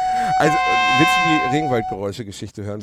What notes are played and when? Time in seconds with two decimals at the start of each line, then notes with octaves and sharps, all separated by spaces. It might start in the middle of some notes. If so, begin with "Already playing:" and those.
Already playing: F#5
0.46 C5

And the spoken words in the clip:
Also, äh, willst du die Regenwaldgeräusche-Geschichte hören?